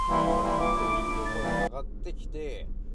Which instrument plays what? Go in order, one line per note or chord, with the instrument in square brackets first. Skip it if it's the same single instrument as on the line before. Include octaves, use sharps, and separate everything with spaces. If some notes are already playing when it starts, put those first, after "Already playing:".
Already playing: [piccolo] C6
[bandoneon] E3 G3 A#3 E4
A2
E3 G3 A#3 E4
[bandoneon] A#2 [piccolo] D6
[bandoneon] A3 E4
A#2
A3 E4
[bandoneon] A2 [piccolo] A6
[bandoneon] E3 G3 A#3